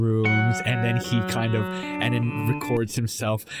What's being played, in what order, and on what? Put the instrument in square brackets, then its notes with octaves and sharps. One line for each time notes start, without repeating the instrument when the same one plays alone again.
[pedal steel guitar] F#3 F#5
F#3
F#3
F#3
D4
D3
D4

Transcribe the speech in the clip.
rooms, and then he kind of and then records himself